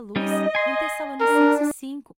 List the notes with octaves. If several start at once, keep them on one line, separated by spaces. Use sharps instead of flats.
G3 C#4 D#4 D#5
G#5 C6
D4 A#4